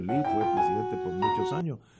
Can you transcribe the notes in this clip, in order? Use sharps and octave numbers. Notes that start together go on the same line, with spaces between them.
C#4 F#5
E4 G5
F4 G5
F#4 G#5
A#5